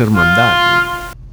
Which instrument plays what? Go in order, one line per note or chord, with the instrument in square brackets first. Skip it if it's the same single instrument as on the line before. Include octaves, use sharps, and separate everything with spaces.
[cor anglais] F4